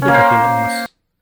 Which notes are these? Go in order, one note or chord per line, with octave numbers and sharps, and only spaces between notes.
C#4
A#3
C5